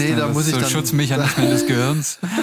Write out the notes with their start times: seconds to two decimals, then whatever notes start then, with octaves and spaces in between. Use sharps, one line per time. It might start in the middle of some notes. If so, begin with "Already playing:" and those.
Already playing: E4
1.37 E4
1.42 D4 F4